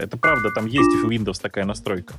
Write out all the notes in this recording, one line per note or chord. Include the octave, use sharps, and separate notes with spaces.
D6 F#6 C7
D4 F4 D6 A#6 E7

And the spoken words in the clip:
Это правда, там есть в Windows такая настройка.